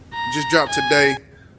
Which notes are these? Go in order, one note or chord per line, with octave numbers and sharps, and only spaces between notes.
A#5
G#5